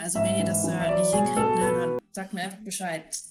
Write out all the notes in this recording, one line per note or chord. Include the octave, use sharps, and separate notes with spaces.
G#2 E5
E3
E3
E5
F#3 D5
B2 G#4
B2 A4
B2 B4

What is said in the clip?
Also, wenn ihr das da nicht hinkriegt, ne, dann sagt mir einfach Bescheid.